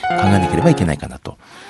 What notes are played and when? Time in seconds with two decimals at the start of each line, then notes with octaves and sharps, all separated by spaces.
0.03 F#5
0.10 F3 F5
0.18 F#5
0.26 D3 G#5
0.44 F3 G#5
0.61 C#3 A5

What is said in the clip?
考えなければいけないかなと。